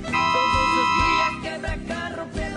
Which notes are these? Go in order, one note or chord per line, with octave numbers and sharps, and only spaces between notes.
B5 C6 D#6 E6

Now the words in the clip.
Todos os dias quebra pelas